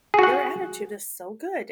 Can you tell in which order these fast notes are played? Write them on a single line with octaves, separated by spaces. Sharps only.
G#4 F#4 F#5